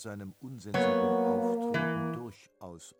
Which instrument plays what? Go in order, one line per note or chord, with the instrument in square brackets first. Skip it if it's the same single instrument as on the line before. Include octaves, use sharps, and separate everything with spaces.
[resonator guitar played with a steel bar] F#3 B3 C#5 [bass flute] A#3
[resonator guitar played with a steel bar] E3